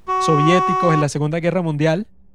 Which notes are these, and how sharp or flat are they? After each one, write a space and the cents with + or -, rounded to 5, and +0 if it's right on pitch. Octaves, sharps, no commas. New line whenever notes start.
F#4 +15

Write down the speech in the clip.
soviéticos en la Segunda Guerra Mundial,